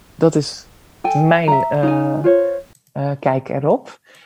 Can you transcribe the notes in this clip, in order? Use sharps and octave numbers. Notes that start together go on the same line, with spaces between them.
A4 G5 G#5
E5 A#5
D#4 G#5
F4 C5 C#5